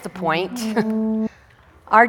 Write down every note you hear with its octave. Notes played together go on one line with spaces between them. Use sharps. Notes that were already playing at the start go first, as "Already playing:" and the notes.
F#3
F#3
B3
A3
G#3
A3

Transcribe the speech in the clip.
the point. Our